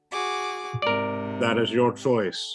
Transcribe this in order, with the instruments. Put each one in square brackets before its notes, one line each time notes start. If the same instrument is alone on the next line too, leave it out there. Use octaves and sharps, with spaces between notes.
[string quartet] F#4 G#4 D6
[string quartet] G#2 C3 [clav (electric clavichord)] A#4 D5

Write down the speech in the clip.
That is your choice.